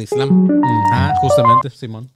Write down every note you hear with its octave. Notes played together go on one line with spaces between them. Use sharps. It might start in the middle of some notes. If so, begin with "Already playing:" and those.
G#4
F#3
D4
A#5
A#5
F#2
F#5
D5
C6